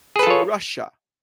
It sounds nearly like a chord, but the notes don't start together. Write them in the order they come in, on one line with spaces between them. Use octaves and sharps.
G#4 B4 A4 F4 C#5